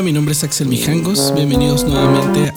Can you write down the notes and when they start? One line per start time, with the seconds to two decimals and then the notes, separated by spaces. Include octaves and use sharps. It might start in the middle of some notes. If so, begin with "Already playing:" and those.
0.63 A#1
1.14 C#3
1.51 B3
1.92 C#3 G3 F4